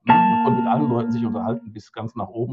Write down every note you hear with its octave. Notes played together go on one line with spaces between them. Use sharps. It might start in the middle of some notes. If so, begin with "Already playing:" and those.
A#3 A#4 A5